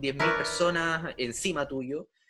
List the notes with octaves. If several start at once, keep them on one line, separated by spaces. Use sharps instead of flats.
E4 A#4 B4 C#5 D5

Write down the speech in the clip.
10.000 personas encima tuyo?